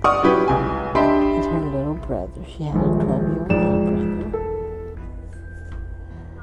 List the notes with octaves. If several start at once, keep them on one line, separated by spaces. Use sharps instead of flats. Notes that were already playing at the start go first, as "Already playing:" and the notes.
D5 F#5 C#6 D#6 F6
F#3 C#4 E4 G4 B4
C#2 G#5
D4 G4 D#5 E5 B5 C6
D#1 A#1 G#2
F2 G#2 D5 E7
A4